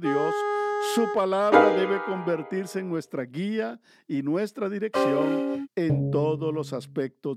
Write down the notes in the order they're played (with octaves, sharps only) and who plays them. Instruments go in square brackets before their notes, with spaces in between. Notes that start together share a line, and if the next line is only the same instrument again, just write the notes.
[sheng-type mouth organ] G#4
[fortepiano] D#4 G4 G#4 A#4 B4 F5
[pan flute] C#4 [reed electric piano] G4 C5 D5
[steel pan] C#3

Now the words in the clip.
Dios, su palabra debe convertirse en nuestra guía y nuestra dirección en todos los aspectos